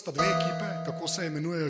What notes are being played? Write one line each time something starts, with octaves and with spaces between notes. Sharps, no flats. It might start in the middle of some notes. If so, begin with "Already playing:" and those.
E3 A#3 D#4 B4 D#5 A#5